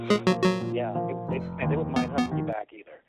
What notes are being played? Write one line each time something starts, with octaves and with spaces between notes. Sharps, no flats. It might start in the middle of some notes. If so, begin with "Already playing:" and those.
Already playing: A#2
G#3 G#4
F3 F#3 A#3 F#4
F#3 F#4
A#2
F3 A#3
F1
D#2 D#3
F1 B3
B3
D#3